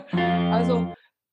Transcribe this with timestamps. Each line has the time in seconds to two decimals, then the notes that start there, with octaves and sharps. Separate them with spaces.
0.13 F2 F4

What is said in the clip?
also